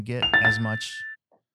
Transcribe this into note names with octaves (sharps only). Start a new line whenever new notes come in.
F7
A6
A6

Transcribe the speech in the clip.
get as much.